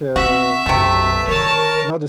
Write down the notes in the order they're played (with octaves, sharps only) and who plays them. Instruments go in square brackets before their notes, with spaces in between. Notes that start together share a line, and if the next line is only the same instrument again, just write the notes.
[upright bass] C4 [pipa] F#4 [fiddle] E5
[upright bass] B1 F#2 [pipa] C3 A3
[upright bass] D3 D#3 [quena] A#4 [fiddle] C#5 A5